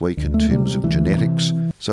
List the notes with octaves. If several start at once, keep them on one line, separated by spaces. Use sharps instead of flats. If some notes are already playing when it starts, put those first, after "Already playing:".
D2
A3
C3 G3
G3
D2 E3
C3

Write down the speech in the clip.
week in terms of genetics. So